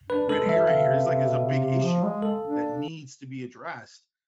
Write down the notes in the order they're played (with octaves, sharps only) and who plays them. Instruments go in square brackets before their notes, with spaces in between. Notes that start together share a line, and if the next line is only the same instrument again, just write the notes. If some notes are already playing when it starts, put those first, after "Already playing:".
[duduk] D4 [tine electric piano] B4
[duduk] G#3 [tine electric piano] A4
[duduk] E3 [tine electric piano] E5
[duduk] D3 [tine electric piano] F5
[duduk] C3
C3
B2
C3
C3
F3
G#3
[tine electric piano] A4
[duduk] D4